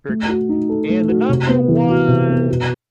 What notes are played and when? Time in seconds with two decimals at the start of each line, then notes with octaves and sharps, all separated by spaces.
0.09 A3
0.29 F#4
0.49 D#4
0.69 A4
0.89 A3
1.09 F#4
1.29 C3
1.49 B3
1.68 E3
1.89 F#4
2.08 C3
2.29 B3
2.48 B2